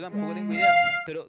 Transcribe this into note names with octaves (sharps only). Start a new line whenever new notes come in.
G#3
F5